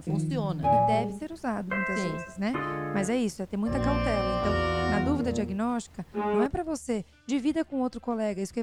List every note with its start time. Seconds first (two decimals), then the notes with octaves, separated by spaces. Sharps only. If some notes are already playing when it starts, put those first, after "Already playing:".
0.07 D#3 F3
0.63 A#2 G#5
0.93 G3 G#3
1.71 C5 E5
2.54 D3 G#3 F4 A4 D#6
3.66 A#1 B2 C4 D5
4.41 E2 F4 F#4 A#4
5.18 A#2
6.15 G#3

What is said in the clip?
funciona, e né? deve ser usado muitas Sim. vezes, né? Mas é isso, é ter muita cautela. Então, na dúvida diagnóstica, não é para você, divida com outro colega, isso que a